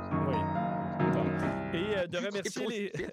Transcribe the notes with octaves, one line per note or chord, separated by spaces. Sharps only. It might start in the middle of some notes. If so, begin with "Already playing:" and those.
Already playing: F#1 D#6
F#2 D#3 F#3 C#6
A#5
F#1 F5
F#2 D#3 F#3
C2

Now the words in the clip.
Oui. Bon. Et euh, de remercier les.